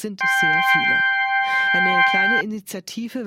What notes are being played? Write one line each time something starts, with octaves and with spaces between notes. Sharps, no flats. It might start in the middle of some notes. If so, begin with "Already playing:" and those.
G5 C6